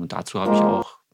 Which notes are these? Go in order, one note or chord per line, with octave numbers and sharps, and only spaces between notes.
F3 G#3 A#3 G4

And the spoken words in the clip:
Und dazu habe ich auch